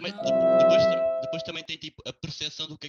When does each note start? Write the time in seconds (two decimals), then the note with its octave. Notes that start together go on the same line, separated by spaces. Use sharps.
0.20 C2 C3 F3 C5 E5